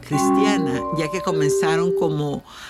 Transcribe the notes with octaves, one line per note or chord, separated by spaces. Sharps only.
G3 C#4 F#4 G5 C6 C#6
A#4
D5 C6
G4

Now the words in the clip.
cristiana, ya que comenzaron como